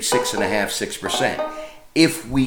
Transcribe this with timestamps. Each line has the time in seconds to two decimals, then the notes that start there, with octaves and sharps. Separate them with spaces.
0.12 B4
0.37 A#4
1.06 F4
1.14 F#4
1.39 D#4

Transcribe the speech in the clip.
6.5%, 6% if we